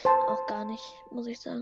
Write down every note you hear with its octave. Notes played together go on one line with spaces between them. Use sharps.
C5 A5